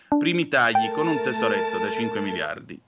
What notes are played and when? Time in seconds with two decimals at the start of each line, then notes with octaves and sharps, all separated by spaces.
0.12 D4
0.75 A3 A#4 G5 A5